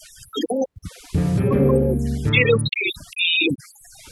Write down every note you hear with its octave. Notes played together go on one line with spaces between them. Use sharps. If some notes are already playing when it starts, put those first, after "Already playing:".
F2 D3 D#3 F3
A2 C3 G3
C#2 C#3 G3 A#3
A2 D3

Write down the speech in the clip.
Львов, Кировский и